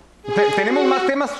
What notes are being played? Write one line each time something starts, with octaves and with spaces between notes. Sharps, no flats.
G#4
F#4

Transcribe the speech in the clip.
Tenemos más temas.